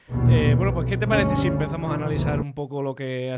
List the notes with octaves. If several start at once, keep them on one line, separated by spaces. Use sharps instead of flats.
A#1 D#2 B2 E3 G3 B3
B1 F2
G1 D2 G2 G#3 A3 C#4
C#3 G3
B2 D3 E3
F1 C#2 C#3 E3 A#3